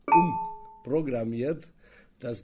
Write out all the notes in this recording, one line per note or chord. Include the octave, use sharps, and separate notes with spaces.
G#4 A5